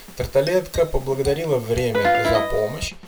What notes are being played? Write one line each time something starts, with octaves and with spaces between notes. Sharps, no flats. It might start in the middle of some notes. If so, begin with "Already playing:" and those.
B4
F4
F5
E4
D#5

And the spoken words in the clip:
Тарталетка поблагодарила время за помощь